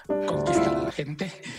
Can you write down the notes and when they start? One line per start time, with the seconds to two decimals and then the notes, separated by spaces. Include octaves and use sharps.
0.09 G3 D4
0.32 D2
0.47 F4
0.55 D2 E4